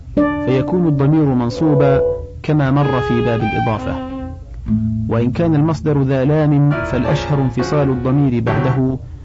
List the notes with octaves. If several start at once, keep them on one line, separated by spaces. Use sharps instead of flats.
D4 D5
D2 C#4 B4
G#4
G5
C4
A2 A3
A#2 D#3 E4 D5 F6
A#2 F3 C#4 G#4 D5 A5
C#3 F3 F#4
D2 A2 F#3 G4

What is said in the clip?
فيكون الضمير منصوبا كما مر في باب الإضافة. وإن كان المصدر ذا لام فالأشهر انفصال الضمير بعده.